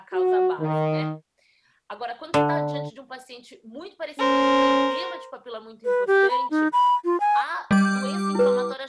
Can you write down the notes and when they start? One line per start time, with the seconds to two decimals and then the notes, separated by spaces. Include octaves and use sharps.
0.12 F#4
0.59 D#3
2.34 D3
4.19 C#4 A#4 C5
5.85 B4
6.07 G4
6.31 B5
6.50 D#4
6.73 B5
7.05 F4
7.20 G#5
7.71 G3 D#5 D6
8.35 E4 B4